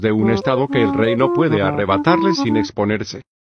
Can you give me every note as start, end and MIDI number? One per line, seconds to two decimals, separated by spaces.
0.19 0.39 55
0.42 0.59 72
0.68 1.02 61
1.04 1.14 73
1.20 1.42 65
1.48 1.56 51
1.61 1.79 50
1.90 2.01 62
2.06 2.35 64
2.36 2.43 61
2.48 2.63 62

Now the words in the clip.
de un estado que el rey no puede arrebatarles sin exponerse.